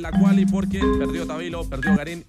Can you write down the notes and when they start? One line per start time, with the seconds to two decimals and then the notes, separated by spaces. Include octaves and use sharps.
0.13 F3 G3
0.81 C4 G#4 C6
1.83 G3 G#6